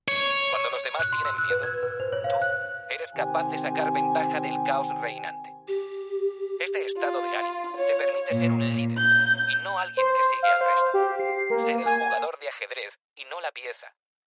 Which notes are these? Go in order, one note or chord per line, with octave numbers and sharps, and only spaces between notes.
C#5
F#6
C6
E6
F#6
B4
G#6
B4
C5
C#5
F5
F#6
C3 D#3 C4 G4 G#5
G4
F4
C#5
A#2
G6
C5
F5
C5
G4
C7
A#3
G#5